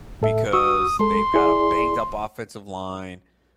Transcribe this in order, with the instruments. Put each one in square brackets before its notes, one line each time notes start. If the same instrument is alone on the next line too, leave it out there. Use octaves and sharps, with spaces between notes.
[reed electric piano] A2 A4 E5
[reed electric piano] F#4 C#6 E6 [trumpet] D#6
[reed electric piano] G#3 A4 [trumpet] C6
[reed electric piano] E4 G#4 D5